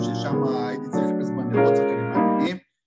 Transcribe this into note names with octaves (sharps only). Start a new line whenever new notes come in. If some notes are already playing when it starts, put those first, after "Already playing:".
Already playing: A#2 F#3 A#3 D4
D#3 G#3 B3
F#3 A3 D4
G#3 C#4 F4 A#4
G3 A#3 D#4